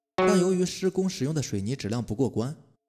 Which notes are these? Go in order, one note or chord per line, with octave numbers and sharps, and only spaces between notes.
F#3 F#4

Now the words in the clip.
但由于施工使用的水泥质量不过关，